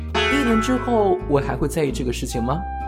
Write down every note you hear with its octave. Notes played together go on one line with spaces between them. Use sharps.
A3 F#4 G#4